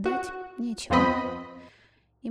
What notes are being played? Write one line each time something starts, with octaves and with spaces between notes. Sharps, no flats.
F#4
F2 F3 B3 C4 D#5 B5